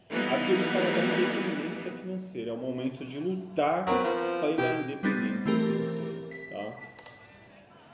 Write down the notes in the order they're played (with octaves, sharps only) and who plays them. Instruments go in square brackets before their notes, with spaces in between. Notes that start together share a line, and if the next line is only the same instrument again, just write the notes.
[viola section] E3 G3 A#3 B3 D#4
[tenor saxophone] F#3 [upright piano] B3 C4 A#4
[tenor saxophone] F3
[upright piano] B2 [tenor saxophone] G4
[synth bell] G3 B3 C4 D#4 A6
E3 A3 C4 G4 A#4
B6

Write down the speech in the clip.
Aqui ele fala da independência financeira, é o momento de lutar pela independência financeira. Tá?